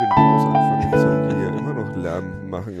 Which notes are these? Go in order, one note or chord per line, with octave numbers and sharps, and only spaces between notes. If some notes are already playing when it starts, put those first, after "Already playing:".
Already playing: F#5 G5
B5
D3 A3 C#4 E4 A4 A5
G5
D3 A3 C#4 E4 A4 B4